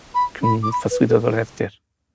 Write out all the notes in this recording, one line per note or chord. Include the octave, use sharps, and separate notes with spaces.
B5
B5
D6
B5
B4
A4
E4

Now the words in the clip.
que um facilitador deve ter?